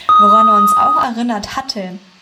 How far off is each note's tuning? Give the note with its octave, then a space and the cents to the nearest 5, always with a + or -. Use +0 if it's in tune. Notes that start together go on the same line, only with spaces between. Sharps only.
D#6 +5